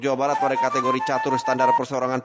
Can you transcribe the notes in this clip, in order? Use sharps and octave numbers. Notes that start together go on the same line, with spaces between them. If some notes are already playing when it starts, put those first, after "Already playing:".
A5
G5
A#5
D6
C6
A5
A5
A#5
A5
A#5